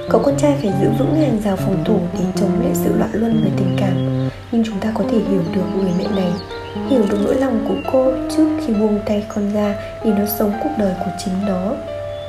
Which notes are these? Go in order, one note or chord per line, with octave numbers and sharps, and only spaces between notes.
F3
C#3
C#3
C#3
D#3
F3
G#3
F#3
F3
D#3
C#3
C3
C4
C#4
G#3
G#3
D#4
C#4
D#4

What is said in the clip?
Cậu con trai phải giữ vững hàng rào phòng thủ để chống lại sự loạn luân về tình cảm. Nhưng chúng ta có thể hiểu được người mẹ này Hiểu được nỗi lòng của cô trước khi buông tay con ra để nó sống cuộc đời của chính nó.